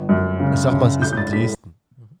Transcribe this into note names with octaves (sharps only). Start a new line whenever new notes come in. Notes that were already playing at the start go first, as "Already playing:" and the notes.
Already playing: G1
F#2
C#3
C#3
A2 G6
G6
A6
A2 B6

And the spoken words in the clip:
ich sag mal, es ist in Dresden